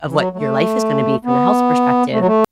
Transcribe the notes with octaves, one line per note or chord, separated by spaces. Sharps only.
E3
F#3
F#3
A3
B3
A3
F#3
A3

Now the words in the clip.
of what your life is going to be from a health perspective.